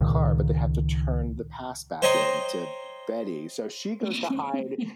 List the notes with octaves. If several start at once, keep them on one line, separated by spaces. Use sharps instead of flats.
C#2 A#2 D#3
C5 C#5 D#5 G5 A#5 C6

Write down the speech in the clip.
car, but they have to turn the pass back in to Betty. So she goes to hide